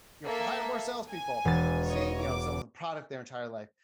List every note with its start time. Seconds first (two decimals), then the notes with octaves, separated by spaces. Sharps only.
0.25 A#3 A4 E5
1.09 G#5
1.45 E1 A6
1.85 C#5 D#5
2.21 D6